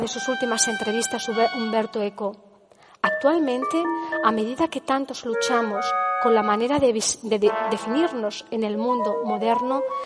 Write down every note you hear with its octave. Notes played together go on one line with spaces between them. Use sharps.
G5
F#5 C#6
D#5
G#4
E4
D#5
A#4 C#5
C#5 F#5 D#6
A#2 A3
E3 A3
C#5
B5
D#5
A#4
F#5
C#5
B5
C5
C#6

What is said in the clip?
de sus últimas entrevistas, Humberto Eco, actualmente, a medida que tantos luchamos con la manera de, de, definirnos en el mundo moderno,